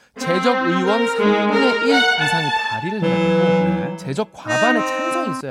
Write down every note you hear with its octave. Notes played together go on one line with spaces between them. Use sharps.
C4
A#4
G#3
A#4
F#5
A5
E3 F#3
D#4
C4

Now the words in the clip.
재적 의원 3분의 1 이상이 발의를 해야 되고 네. 재적 과반의 찬성이 있어야